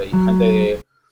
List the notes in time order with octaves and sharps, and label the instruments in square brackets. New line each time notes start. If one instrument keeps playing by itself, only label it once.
[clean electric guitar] F#3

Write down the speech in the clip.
Hay gente